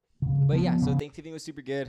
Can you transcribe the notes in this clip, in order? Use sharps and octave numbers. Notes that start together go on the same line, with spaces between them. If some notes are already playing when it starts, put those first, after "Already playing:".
C#3
F3 B3
C#3